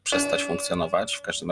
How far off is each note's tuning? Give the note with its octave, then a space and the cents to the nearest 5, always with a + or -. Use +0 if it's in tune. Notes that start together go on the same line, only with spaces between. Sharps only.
D4 -45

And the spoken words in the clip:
przestać funkcjonować. W każdym